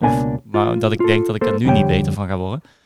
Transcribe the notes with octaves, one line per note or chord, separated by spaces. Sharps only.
C#2 B2 A#3 D4 G#5
F4
F4 A4
A#3 A4 C5
F2 D3 G3 G4 C#5 G5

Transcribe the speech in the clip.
Of dat ik denk dat ik er nu niet beter van ga worden?